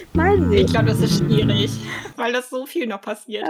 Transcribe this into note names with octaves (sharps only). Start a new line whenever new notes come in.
F2
F2
E2 G2
A#2 D3
D3 F3
E3 G3
D3 F3
C#3 E3
A2 C#3